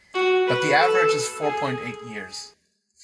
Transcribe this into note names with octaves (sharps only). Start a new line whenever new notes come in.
F#4
B4
A4
G#4